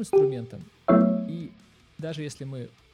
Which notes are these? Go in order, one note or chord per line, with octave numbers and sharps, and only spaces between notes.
G4
F#3 A3 B3 E4 C#5 E5